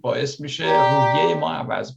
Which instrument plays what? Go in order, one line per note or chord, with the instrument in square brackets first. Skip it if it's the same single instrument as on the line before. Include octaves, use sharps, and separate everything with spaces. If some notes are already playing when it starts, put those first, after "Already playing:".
[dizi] G4 [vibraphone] D5 A#5